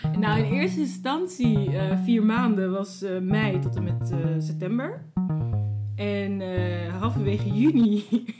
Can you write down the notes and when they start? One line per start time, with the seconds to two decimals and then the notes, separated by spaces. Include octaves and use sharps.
0.04 D#3
0.16 F#3
0.27 D#3
0.34 A#2
0.39 C#3
0.51 F#3
1.44 D#3
1.56 C#3
1.67 C#3
1.79 D#3
1.91 F#3
2.37 F#3
3.31 D#3
3.43 C#3
3.54 C#3
3.66 A#2
3.77 G#2
3.89 A#2
4.01 A#2
4.13 C#3
4.24 D#3
5.17 F#3
5.29 D#3
5.40 A#2
5.53 G#2
6.57 G#2
7.04 G#2
7.16 C#3
7.27 G#2
7.39 A#2
7.50 C#3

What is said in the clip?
Nou, in eerste instantie uh, vier maanden was uh, mei tot en met uh, september. En halverwege juni